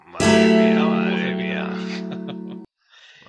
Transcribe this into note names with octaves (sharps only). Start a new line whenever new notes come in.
F#3 A3 E4 G4